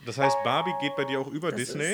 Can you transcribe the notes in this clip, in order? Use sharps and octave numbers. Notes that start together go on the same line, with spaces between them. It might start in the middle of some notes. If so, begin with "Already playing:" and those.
C#5 G#5 A#5 C#6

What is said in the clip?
Das heißt, Barbie geht bei dir auch über das Disney?